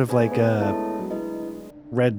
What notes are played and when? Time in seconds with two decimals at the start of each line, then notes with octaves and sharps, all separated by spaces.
0.08 B3 G#4 C#5 G#5
0.19 A3
0.31 B3
0.59 G#3 E4 A4 C#5 E5 A5
0.99 F#3
1.10 G#3 E4 B4 D#5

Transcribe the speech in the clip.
of like uh red